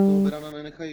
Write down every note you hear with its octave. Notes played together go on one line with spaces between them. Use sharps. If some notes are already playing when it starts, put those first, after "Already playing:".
Already playing: G3